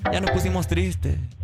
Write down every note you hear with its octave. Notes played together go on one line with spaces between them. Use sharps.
F#3 G3 B3 D#4 F#4
C4 F4 G4 E5 A5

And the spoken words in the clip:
Ya nos pusimos tristes.